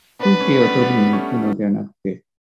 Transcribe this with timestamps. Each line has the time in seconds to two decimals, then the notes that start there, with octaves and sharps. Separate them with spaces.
0.19 B3 D4 B4
0.40 A3 C#4
0.61 G3 B3
0.81 G3 B3
1.13 A3 C#4